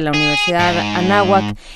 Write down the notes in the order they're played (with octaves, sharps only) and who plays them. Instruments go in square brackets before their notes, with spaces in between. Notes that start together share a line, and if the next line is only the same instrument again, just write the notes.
[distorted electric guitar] G#4
G#2